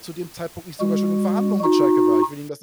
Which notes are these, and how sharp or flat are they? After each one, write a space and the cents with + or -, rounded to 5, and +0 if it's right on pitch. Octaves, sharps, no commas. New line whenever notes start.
G#3 -45 F#4 +0
D#4 +0 F#4 -35